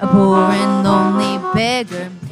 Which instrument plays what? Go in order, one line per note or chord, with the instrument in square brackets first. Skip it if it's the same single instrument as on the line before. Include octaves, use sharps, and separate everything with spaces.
[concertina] C4
D#4 F#4
C4
D#4 F#4
C4
F#4